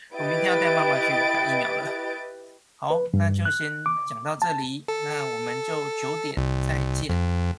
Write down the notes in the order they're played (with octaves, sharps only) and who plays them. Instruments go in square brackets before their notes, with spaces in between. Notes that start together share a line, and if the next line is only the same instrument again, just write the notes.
[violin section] E4 G4 B4 D#5 A6 D7
[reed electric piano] B4
G2
F#6
D6
A5
[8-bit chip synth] A4
C2
F2